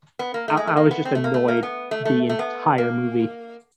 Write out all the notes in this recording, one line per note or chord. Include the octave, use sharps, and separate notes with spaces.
B3
A#3
A3
G#3
A3
A#3
B3
C4
A3
A#3
A3
A#3
B3
A3
A3
A3
B3
A#3